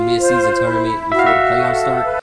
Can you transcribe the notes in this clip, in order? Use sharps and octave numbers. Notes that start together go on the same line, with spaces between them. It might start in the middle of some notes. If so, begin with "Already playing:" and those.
Already playing: F4
C5
E4
F#4 E5
F5
E5
A4
B4